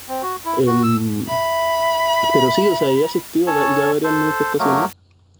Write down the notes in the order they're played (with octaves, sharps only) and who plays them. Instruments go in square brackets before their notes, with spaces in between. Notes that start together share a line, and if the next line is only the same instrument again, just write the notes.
[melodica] C4
F#4
E4
F#4
E6
[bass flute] E5 [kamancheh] B5
[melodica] C#4 A4 C#5 A5
A4 C5
F#3 A3 A#3 A#4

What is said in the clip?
Em, pero sí, o sea, he asistido ya a varias manifestaciones